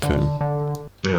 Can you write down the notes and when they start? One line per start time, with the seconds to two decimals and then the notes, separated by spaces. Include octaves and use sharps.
0.03 D3
0.41 D3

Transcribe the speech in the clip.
Film. Ja.